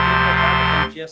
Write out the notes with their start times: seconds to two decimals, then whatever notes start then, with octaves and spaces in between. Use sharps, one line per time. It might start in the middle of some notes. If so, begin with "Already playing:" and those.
Already playing: D2 C3 F3 C6
0.36 C6